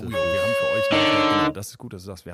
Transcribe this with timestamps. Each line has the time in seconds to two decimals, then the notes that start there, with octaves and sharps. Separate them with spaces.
0.13 C#5
0.92 D3 D#4 A#4